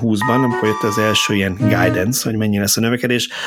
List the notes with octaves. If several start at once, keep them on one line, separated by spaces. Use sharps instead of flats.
A5 B5 D#6 A#6
F#4
D6
A#2 C4 D#4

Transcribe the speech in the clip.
20-ban, amikor jött az első ilyen guidance, hogy mennyi lesz a növekedés,